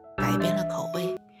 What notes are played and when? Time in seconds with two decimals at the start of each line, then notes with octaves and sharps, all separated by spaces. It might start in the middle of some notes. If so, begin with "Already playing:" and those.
0.18 B1 G3 D4 E6
0.40 E3 D#5 E5
0.94 F#4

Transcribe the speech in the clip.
改变了口味，